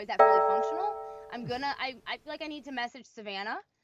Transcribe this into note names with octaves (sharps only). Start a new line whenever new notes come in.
A4 D5 E5 G5 A#5 E6